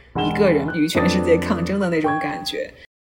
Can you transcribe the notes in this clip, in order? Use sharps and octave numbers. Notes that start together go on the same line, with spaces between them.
E1 G#3 F#5 C6 E7 G7
F#6
F2 A3 D4 B4 D#6 A6
G5 C#6 G#6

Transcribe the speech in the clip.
一个人与全世界抗争的那种感觉。